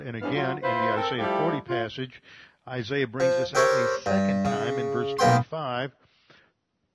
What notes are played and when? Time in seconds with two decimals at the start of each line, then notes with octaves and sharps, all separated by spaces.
0.22 D2 G2 E3 B3 C#4 F5
0.35 F#3 F4
0.62 E4 F4 B4 C5
0.96 C4 A4 A#4
1.18 F3 G3 A3 E4 F4 G4
1.69 F4
3.20 F3
3.55 G4 A4 A#4 C5 C#5
4.06 G2
4.45 C#3
5.19 B1 A#3 B3 G5 C6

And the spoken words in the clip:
And again, in the Isaiah 40 passage, Isaiah brings this out a second time in verse 25